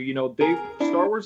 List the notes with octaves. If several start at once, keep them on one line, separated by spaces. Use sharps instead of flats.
G#4 A#4
D4 E4